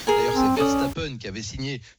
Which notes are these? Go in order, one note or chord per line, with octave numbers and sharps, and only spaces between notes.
G#4 A#4 G#5
C4
C#4 A4 D5 D#6